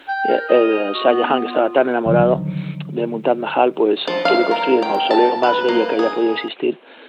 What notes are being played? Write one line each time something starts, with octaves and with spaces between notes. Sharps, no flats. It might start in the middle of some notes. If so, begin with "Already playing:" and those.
G5
A#4
D#5
F#4
B3
F4
D3 D#3 F3 F#3
F3
F5
A#4
G5
A5
B4
A#3
G#4